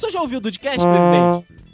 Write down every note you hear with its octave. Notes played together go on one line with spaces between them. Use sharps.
F3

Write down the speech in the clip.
Senhor já ouviu o Dudcast, presidente?